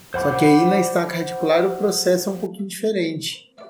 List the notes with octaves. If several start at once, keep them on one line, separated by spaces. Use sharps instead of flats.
C5 F#5 B5 D6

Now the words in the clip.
Só que aí na estaca radicular o processo é um pouquinho diferente,